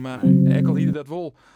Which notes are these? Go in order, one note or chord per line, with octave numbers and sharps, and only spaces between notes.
C#3 F#3 C4